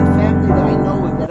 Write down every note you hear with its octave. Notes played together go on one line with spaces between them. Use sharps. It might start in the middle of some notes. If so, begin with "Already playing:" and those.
Already playing: F1 F2 D3 G3 B3
F1 F2 D3 G3